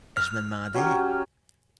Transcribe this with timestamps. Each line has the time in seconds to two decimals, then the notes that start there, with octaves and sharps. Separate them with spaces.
0.17 F6
0.74 F#3 C#4 G4